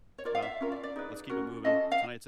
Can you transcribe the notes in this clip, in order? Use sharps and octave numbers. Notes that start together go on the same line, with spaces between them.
C#5
F4 A#4 D5
F5
E5
C#4 F4 A#4
D5
D5
D#4 G#4 B4
C#4 F#4 A#4
C#4 F4 A4 D#5
F5